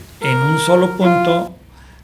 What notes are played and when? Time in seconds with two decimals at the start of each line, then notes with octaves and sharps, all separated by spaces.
0.23 A#4
1.01 F4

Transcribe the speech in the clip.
en un solo punto